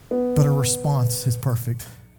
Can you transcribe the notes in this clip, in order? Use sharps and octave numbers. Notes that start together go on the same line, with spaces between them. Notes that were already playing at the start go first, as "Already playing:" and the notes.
B3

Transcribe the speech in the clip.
but her response is perfect.